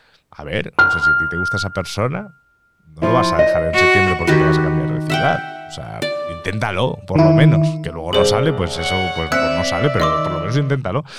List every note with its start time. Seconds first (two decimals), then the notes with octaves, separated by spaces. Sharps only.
0.79 F6
3.02 F3 E4
3.39 D#5
3.74 F#4
4.27 D#3 F#4 G4 B4
5.10 E5 F#5 G5
6.02 D5
7.15 D#3 E4
8.13 C2 G#4 C5 D5
8.76 C#5 F#5
9.32 C4 D5 E5 F#6 C#7
10.00 D#3 D#5 C6 D6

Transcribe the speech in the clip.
a ver, o sea, si a ti te gusta esa persona, no lo vas a dejar en septiembre porque te vas a cambiar de ciudad. O sea, inténtalo, por lo menos. Que luego no sale, pues eso pues, pues no sale, pero por lo menos inténtalo.